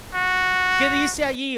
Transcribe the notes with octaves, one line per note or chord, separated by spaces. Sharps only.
F#4